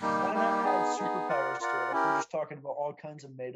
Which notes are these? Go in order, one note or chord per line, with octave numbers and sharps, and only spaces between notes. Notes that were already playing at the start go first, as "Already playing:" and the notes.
G3 A#3 D#4 G4
G3 A#3 D#4 G4
B3 D#4 G#4
B3 D#4 G#4
F4 A#4 D5 F#5
F4 A#4 D5 F#5
C#4 E4 G4 A#4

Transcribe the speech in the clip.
Why not add superpowers to it if we're just talking about all kinds of made